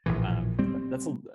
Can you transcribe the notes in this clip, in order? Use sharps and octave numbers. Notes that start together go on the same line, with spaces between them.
A#1 A2 E3
G3 C4